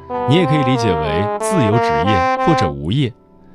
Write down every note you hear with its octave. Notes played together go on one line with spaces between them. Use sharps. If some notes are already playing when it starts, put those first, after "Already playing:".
B3
C4
A#3
G#3
A3
A#3
C4
C4